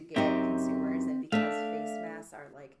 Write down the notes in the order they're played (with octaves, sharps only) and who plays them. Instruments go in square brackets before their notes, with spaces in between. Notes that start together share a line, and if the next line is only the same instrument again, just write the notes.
[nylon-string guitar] F#2 D#4 G4 [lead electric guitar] C4 E5
[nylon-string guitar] A3 D4 [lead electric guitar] E5 F5